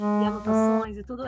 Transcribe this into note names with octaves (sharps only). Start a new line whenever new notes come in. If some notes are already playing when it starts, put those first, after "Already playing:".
Already playing: G#3
A3